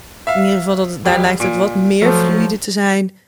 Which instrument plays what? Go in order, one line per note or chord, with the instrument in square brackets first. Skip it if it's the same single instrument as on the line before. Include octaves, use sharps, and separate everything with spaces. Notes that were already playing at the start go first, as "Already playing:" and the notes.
[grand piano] E5 F5
E1 F2 G4
A#2 D7
[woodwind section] F3 [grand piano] F#3 A3